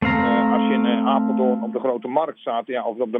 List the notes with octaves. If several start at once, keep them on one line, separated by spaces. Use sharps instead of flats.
A3 C4 F5 A#5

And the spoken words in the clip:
Uh, als je in uh, Apeldoorn op de grote markt staat, ja, of op de